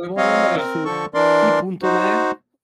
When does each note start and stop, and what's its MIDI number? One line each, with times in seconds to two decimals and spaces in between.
0.17 0.56 54
0.17 0.56 60
0.17 0.56 73
0.17 0.56 75
0.17 0.56 77
0.56 0.84 60
0.56 0.84 70
0.85 1.06 50
0.85 1.06 53
0.85 1.06 69
0.85 1.06 85
1.14 1.59 52
1.14 1.59 62
1.14 1.59 70
1.14 1.59 74
1.14 1.59 84
1.83 2.31 63
1.83 2.31 66
1.83 2.31 72